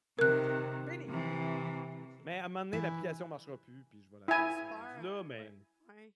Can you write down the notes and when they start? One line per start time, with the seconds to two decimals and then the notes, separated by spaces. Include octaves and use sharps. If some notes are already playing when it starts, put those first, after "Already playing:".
0.19 C3 D#3 A#4 F#6
1.08 C3 E3
2.73 E3
4.28 E4 G#5